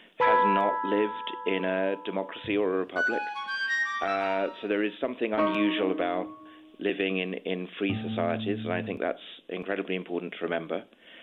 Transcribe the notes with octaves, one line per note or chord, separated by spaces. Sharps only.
B4 A5 B5 E6 G#6
F#6
G#5
C#6
G6
A#6
D6
E6
A#5
D#4 C#6
A2